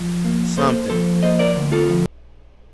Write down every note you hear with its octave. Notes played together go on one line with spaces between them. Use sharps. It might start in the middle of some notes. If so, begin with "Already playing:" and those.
Already playing: F3
A#3
A#3 A4 C5
F3 A4 C5
A#3 C5 D#5
A#4 D5
D2
F4 A4
F3